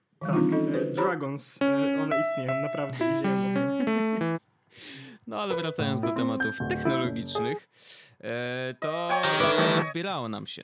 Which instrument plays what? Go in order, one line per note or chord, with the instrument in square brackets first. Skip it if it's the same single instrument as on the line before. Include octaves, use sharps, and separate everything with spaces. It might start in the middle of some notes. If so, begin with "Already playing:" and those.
[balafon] D#3 E3 G3
C4 D4 D#4 F4
C#4 D#4 A4 D#5
F#4 B4 C5
G4 C5 C#5 A#5 B5
[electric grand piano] C#4
E5
E5
E4
G3
C#4
A3
E3
[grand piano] B4
A2
E4
C4
G6
D1
E4
F#1
G#4
[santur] D#5
C#5 G5 G#5
[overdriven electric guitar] D#3 [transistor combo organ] G4 A#5
[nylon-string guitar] B4 E5 [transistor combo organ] D5 D6
[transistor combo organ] E3 G3 A3 [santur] C#5 D#5 G#5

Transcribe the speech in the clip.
Tak, e, Dragons, e, one istnieją naprawdę i zieją ogniem. No ale wracając do tematów technologicznych, e, to nazbierało nam się.